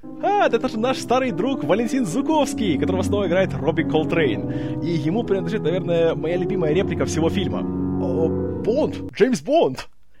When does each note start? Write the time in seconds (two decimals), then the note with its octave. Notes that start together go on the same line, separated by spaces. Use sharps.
0.03 D#3 C4
0.24 D#3
0.45 G3
0.65 C3
0.86 A2
1.06 A2
1.27 A2 D4
1.49 A2
1.69 G#2
1.90 G#3
2.11 G#2 C#4
2.31 G#2
2.52 F#2
2.74 F#2
2.94 F#2 C4
3.15 F#2
3.36 C#2
3.56 C3
3.77 C3 C#4
3.91 C#4
3.98 G#3
4.05 D#4
4.19 B2 D4
4.40 C#2
4.50 D#4
4.60 C#2
4.81 B2
5.03 E2 E4
5.24 E2 G#4
5.44 E2
5.65 C#3
5.86 D#2
6.06 F3
6.28 C#3 F#4
6.49 D#2 E4
6.69 F#2 F4
6.90 F#2
7.10 F#3
7.32 F#3
7.53 F#2
7.74 C#3
7.94 E3 F#4
8.04 G#4
8.15 F#2 A4
8.26 B4
8.36 D#3 A#4
8.57 F#2
8.78 F#2